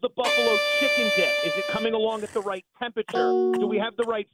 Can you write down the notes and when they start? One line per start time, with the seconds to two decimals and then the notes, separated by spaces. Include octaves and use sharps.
0.24 D5 D6
3.13 A#3 F#4